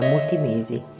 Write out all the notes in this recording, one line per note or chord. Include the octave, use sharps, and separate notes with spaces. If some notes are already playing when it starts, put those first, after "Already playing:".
C#5 D#5 E5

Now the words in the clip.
molti mesi